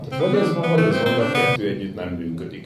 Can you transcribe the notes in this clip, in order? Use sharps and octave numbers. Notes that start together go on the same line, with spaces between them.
C4
B3
D4
B3
A3
C4
C4
D4
B3